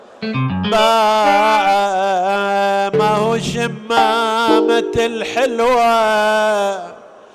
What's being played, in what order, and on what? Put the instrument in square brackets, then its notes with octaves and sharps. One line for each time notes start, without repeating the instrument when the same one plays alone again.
[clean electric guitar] A3
C3
F#2
G#3
D5
[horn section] D4
[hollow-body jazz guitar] D3 F#3 [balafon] A4
[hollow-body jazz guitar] D4 G#4 E5 [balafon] G5
[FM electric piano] D#4 F#4 G#4 A#4